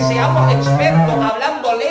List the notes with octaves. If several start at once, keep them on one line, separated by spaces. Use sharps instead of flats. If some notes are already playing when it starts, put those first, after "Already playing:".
Already playing: C3
C3
C#3
C#3
D3
D#3
E3
D#3
C#3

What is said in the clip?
seamos expertos hablando